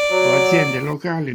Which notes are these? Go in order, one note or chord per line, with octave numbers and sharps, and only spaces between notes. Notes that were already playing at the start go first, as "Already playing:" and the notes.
Already playing: D5
F#3